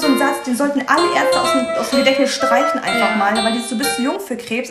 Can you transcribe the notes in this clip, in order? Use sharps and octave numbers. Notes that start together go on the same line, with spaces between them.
F4 A#4
F4 G#4
C5
F4
E4 E5
E5
C#4 C#5
C#5
E5
C#5
E5
E4 F5
G4
A#4 G5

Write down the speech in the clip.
so ein Satz, den sollten alle Ärzte aus dem, aus dem Gedächtnis streichen einfach Ja. mal, ne? weil dieses, du bist zu jung für Krebs.